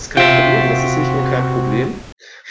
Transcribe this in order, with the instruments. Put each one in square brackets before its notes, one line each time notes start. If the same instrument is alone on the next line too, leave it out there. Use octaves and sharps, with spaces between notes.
[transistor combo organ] C3 [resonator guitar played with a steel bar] F4 [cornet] F#4 [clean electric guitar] E5 G5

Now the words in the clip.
ist kein Problem. Das ist nicht nur kein Problem.